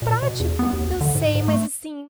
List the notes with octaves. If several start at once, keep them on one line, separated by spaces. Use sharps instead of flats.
A#2
B2
E2
B3
D#2
D2
D3
G#2
G#2
A3